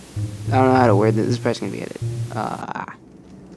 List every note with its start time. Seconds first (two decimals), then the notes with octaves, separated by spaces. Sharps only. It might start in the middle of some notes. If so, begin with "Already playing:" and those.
0.16 G#2
0.47 A2
0.78 A#2
0.85 A2
0.93 A#2
2.01 A#2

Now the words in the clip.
I don't know how to word this. This is probably gonna be edited. Uh,